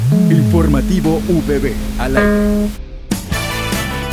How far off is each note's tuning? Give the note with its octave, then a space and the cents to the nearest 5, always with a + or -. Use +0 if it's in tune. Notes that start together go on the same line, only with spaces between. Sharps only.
G#3 +35
G#3 +0